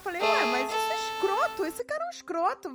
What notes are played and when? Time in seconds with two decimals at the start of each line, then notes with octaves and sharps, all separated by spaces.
0.20 A3 G#4
0.69 A4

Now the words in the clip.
Falei, ué, mas isso é escroto. Esse cara é um escroto.